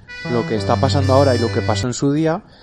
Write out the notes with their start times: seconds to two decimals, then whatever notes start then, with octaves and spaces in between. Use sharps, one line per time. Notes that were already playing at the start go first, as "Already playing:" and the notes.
0.09 B4
0.25 E3
0.56 G2 D5
1.02 D5
1.49 B4